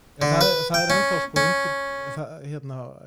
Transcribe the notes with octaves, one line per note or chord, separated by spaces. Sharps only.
D3
B4
G5
C#4
C#4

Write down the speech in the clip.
Já, það, er- það er ennþá sko undir það, hérna,